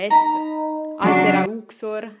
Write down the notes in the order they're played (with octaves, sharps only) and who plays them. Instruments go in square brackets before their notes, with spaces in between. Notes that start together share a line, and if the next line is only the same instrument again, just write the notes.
[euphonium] D#4 [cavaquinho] A#5 B5
[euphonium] C#3 [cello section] F#3 D4